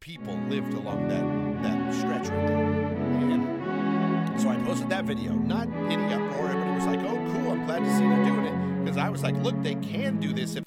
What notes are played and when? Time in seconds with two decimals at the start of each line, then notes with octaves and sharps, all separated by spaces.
0.16 B2 G#3 C#4
0.85 E2 C#3 G#3 D4 F#4
1.55 B2 A3 C#4 F#4
2.24 F#2 D3 A3 D4 A4
2.93 C#3 G#3 B3 E4
3.62 E3 G#3 C#4 F#4
4.31 B2 A3 C#4
5.00 E2 B2 A3
5.69 E3 G#3 D4 G#4 B4
6.39 F#3 C#4 F#4 A4
7.07 E3 B3 E4 A4
7.77 C#3 G#3 C#4 F#4 B4
8.46 F#2 C#3 F#3
9.16 C#3 F#3 A3
9.84 A2 E3 G#3